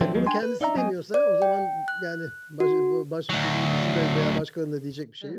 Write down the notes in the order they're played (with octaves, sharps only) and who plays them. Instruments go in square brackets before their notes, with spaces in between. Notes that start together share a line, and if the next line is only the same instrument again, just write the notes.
[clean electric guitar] A2 D3 F3 F#3 A3 C4
D#2 F3 F#3 G#3
D4 G5 G#5 C6
B4
D#4 D5 E5 F#5 A#5
F#3 C4 D#5 G#5
[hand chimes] D5
G5
F#6
F#4
[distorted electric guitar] D2 F#3